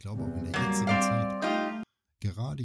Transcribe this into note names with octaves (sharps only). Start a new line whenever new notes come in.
E2 C3
F#3 G3 A#3
C4 D5 F5
A3 D#4 F4 G4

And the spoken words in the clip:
glaube auch in der jetzigen Zeit, gerade